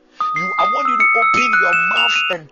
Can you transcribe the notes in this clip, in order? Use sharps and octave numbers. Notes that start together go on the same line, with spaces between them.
D#6
C7
D#6
E6
C#7
E6
D#7
F#6
E7
F7
D#7